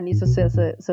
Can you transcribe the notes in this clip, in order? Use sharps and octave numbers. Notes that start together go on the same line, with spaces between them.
G#2
B1 B2
A#1 A#2
G#2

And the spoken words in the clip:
nisso, se essa, se